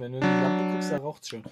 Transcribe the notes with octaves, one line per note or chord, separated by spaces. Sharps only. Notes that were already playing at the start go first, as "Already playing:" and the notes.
F#3 D4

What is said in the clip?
Wenn du in die Lampe guckst, da raucht's schon.